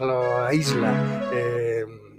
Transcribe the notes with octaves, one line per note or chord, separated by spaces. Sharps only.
C#5
C#3 G#3 B3
E5
C#5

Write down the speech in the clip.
aísla eh,